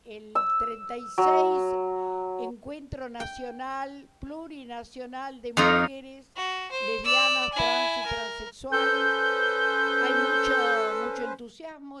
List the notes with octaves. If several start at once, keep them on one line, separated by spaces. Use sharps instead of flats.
E6
F#3
G5
F2 D#4 F4 A#5
F#4
C5
D5 E6
E4 G#5
A#4
C#4 A4 B4 C5 G6